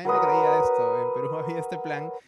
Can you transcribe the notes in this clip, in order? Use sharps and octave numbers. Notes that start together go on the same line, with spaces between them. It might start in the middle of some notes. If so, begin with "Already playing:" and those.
F#3 A#4 B4 D#6